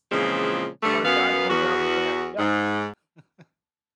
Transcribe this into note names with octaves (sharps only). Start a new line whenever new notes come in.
A#2 C#3 E3 F3 G#3 C4
G2 D3 G3 A3
F#2 B3 F5
E2 F#4
G#2